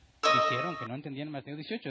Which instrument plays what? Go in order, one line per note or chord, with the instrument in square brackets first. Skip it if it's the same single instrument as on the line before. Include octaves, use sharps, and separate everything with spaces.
[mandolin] D#5 C#6 E6